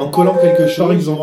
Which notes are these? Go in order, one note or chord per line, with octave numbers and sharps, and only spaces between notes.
G#5
B4
C5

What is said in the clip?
En collant quelque chose, Par exemple.